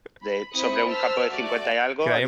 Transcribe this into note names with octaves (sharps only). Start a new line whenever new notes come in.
B5
C4 E4 B5 D#6 C#7
C5 A5 E6 F6 B6
A3 F#4 D5